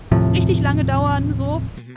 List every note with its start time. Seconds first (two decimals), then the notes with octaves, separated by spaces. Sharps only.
0.12 D#2 A2 C3 F3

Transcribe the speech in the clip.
richtig lange dauern, so. Mhm.